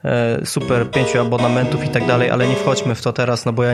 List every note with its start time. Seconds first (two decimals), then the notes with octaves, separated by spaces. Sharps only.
0.61 C2 C#5
0.93 A#3 G4 G#4 A#4 B4 D#5
1.38 A3 D#4 F#4 C5 D#5
1.61 D2 B2 D#3
2.00 A#1 E3 B3
2.40 G3 A3 G4 G#4 C5 C#5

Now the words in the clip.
super pięciu abonamentów i tak dalej, ale nie wchodźmy w to teraz, no bo ja